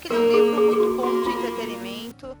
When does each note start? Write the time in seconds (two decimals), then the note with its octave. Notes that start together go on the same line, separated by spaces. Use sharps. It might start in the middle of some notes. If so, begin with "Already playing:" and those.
0.10 A#3 A#4
0.34 G#4
0.57 G#4
0.73 G#4
0.80 F#4
1.03 A#3 F#4
1.26 F4